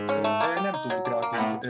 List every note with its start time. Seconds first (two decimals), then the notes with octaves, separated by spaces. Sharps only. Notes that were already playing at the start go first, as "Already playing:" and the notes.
Already playing: G#2
0.09 C#4
0.24 A3
0.40 A#3
0.57 G4
0.74 D#4
0.90 F#3
1.05 D4
1.22 A#3
1.33 A#2
1.37 A2 B3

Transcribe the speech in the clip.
nem túl kreatív,